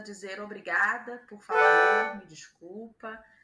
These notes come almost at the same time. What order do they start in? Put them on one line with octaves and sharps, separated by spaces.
A4 B4 F#5 D5 G5